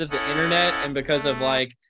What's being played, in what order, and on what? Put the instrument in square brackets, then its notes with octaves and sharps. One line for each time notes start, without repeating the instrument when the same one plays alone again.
[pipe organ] C#4 E4 A4 D#5 F#5
A3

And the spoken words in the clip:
of the internet and because of like,